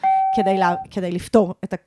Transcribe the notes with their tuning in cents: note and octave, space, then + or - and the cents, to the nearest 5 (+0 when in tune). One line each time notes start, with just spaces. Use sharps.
G5 -35